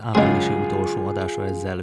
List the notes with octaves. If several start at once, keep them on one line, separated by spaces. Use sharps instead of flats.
C#2 F#2 G#3 F4 G#4 C6